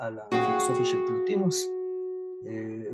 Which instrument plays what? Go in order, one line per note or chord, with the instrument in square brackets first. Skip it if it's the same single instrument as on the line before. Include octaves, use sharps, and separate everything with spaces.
[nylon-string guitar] F#4 G#4 F5 G5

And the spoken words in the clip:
על הפילוסופיה של פלוטינוס, אה,